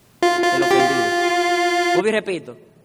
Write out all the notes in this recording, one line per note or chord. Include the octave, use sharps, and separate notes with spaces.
F4
F4
F4
G4
F4